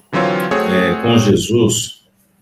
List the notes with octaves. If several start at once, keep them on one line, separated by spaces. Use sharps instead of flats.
D3 E3 F#3 C4 F4 C#5
A3 C4 F#4 G#4 C#5